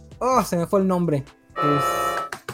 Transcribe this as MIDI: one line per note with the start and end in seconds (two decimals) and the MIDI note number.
1.57 2.23 36
1.57 2.23 49
1.57 2.23 53
1.57 2.23 74
1.57 2.23 75
1.57 2.23 88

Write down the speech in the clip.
Oh, se me fue el nombre. Es...